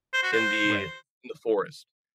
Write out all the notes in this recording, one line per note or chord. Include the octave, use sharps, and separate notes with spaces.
C5
F#4
C5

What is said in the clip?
in the right. in the forest.